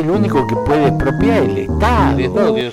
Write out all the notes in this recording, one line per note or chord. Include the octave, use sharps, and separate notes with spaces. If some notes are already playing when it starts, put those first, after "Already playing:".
A2
A#5
B4
F5
D#3
G#6
F#2
G4
D#2
C#3
F#3
A3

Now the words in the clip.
el único que puede expropiar el estado,